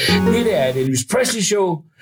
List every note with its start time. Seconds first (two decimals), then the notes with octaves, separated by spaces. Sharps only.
0.08 F#3 G#4
0.26 A#3 A#4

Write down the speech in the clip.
Det der er et Elvis Presley show,